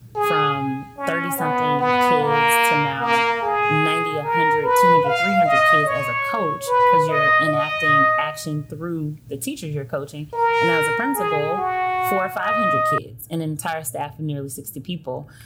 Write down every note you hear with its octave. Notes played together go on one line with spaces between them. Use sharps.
G#4
C#4
B3
B3
A#3
A#3
G#4
A#4
B4
F5
D#5
C#5
B4
D#5
D#5
A#4
G#4
F#4
D#5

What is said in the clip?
from 30 something kids to now 90 100 200 300 kids as a coach because you're enacting action through the teachers you're coaching. And now as a principal four or 500 kids and an entire staff of nearly 60 people